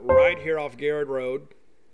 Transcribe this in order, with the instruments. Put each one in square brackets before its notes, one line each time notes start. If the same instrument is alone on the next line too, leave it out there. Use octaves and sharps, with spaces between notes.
[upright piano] C5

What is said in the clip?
right here off Garrett Road